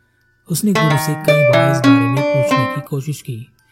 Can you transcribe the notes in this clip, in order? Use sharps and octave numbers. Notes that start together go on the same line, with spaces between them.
A3
D#3
D5
E3
C#4
D4
C4